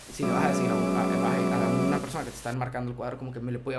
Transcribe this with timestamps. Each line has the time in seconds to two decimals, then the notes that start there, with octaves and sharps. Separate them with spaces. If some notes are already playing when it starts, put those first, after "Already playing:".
0.23 F#3 G#3 B3 C#4 E5 D6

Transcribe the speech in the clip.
Si le vas a decir a, un- a- a- a una persona que te está enmarcando el cuadro, como que me le puede